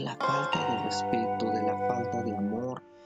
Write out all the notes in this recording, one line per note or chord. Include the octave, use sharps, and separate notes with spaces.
C#4 C5 A5
G2 B4 F#5 A#5